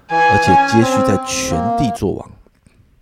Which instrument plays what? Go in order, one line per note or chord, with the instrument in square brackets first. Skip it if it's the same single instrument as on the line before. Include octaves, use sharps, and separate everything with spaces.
[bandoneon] E3 [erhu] G#5
[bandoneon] C#4
C4
C4
A#3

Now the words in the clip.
而且接续在全地做王。